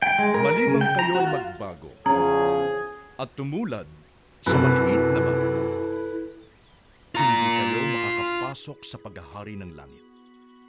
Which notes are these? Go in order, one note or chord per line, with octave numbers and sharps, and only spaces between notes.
G5
G#3
A#4
A#4
C#3
G5
A#5
F#4
F4
E2 C#3 F3 C#4 G#4 A#5
F#2 C3 E4 A4 B4
F4 A#5